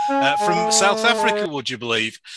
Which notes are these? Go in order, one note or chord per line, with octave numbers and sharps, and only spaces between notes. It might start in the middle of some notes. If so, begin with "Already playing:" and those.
Already playing: G#5
C#4
G#3
A3
G#3 A5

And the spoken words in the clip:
Uh, from South Africa, would you believe?